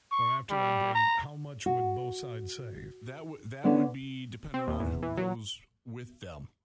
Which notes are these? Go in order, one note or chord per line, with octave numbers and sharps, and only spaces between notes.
C#6
G3
A#5
F#4
D3 B3 C#4 D4
C4
D#2
E2
E3
F#3